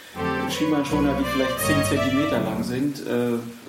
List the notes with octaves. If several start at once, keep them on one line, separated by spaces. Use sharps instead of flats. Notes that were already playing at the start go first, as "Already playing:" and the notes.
F2 D3 F#3 A3 C4 G4 A4
B4 C#5
C2 A#2 F#3 B4 C#5
C5 D5
A1 G2 D3 G3 A#3 C#5 D#5
D5 E5
D#2 C#3 F#3